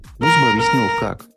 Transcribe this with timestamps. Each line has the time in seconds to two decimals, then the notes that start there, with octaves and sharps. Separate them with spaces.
0.22 A#4
0.59 A#4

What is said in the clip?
Пусть бы объяснил, как.